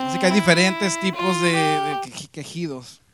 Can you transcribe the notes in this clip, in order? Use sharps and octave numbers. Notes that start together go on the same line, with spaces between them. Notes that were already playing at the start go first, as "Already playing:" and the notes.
Already playing: C4
E4
F4
G4